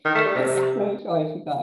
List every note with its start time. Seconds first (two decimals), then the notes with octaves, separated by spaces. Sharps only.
0.05 D#3
0.15 A3
0.25 G3
0.35 C3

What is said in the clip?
Das ja. höre ich häufiger.